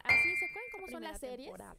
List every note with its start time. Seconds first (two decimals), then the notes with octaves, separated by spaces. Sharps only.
0.09 C7 D7